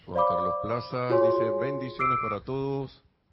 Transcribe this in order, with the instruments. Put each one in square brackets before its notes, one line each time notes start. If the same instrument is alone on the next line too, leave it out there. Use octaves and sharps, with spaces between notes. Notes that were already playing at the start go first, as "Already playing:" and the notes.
[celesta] C5 D5 F5 B5 D6
F4 F#4 G#4 C#5 G#5 C6
D6 E6 C7 D7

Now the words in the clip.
Juan Carlos Plazas dice bendiciones para todos.